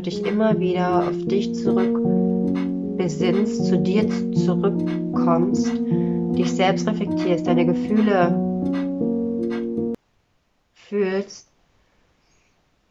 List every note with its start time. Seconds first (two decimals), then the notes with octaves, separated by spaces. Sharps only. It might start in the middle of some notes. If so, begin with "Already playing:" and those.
Already playing: F#3
0.12 G#3
0.50 F3
0.89 F4
1.27 A#3
1.67 A#3
2.04 F#3
2.44 C#4
2.82 G#3
3.20 A#3
3.59 F#3
3.98 A#3
4.36 F3
4.75 D#4
5.14 B3
5.53 A#3
5.91 F3
6.30 B3
6.68 F3
7.07 D#4
7.46 B3
7.84 B3
8.22 F#3
8.62 C#4
9.01 A#3
9.38 F4
9.77 A#3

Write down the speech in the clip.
dich immer wieder auf dich zurück besinnst, zu dir zurückkommst, dich selbst reflektierst, deine Gefühle fühlst,